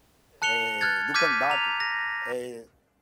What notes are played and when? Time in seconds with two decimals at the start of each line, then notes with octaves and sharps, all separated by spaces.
0.42 A5 F#6 C#7 F7 G7
0.81 F6 F#6 G#6 A6
1.14 D6 F6 G6 G#6 B6 D#7
1.50 A#5 F7
1.80 A#6